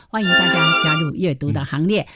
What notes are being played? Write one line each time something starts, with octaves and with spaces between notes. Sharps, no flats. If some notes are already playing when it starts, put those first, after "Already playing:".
A3 C4 E4 G4 F6 A6
D6 F6